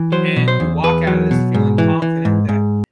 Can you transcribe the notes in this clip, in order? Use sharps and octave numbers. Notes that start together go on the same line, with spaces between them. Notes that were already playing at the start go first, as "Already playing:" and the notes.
Already playing: E3
F#3 C5
B2
C5
E2
E2 B4
F#3
B2
G#2
E3
E3
G#2
G#2